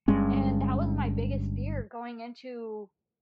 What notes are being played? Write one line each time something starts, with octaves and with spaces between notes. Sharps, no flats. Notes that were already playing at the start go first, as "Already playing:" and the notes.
G1 G2 G#3 C#4